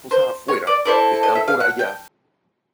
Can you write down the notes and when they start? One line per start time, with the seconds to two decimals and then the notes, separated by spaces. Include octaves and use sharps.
0.11 C5
0.48 C#5
0.67 D5
0.85 C4 E4 A4 D5
1.23 D#5
1.35 E5
1.48 F5
1.60 F#5
1.79 G5